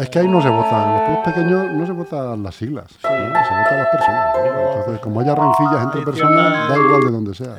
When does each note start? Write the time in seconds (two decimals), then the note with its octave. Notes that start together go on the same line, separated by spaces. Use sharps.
0.21 A3 C#4 G#5 A#5
0.90 A4 F#5
1.23 F#3 G#5 G6
1.65 G4
3.04 E5
3.35 A5
3.66 E5
4.01 A5
4.34 C5
5.20 F#5
5.37 E5 F#5 A#5 C6 C#6
5.65 D#6 F6
6.18 D4 D#5 E6 C#7
6.54 C6 G#6
6.75 D#4 G4 G#4 C#6 D6 C7